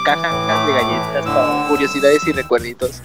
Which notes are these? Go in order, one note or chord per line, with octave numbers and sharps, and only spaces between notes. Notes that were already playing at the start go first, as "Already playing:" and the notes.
Already playing: D6
E3
A2
A3
A2
E3
A2
D3 E6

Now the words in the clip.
cajas de galletas para curiosidades y recuerditos.